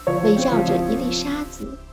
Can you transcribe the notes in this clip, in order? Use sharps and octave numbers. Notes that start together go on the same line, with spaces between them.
F3 C#5
F3
C4
F3
F3